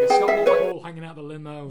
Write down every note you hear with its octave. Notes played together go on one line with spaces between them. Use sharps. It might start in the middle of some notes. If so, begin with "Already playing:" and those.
Already playing: B4
G#4 G5
G#4 E5
B4 C#5